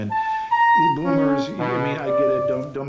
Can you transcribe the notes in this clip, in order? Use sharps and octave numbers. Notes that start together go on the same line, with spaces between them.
A5
A#5
C#4
B2
D5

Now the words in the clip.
And boomers, I mean, I get it. Don't don't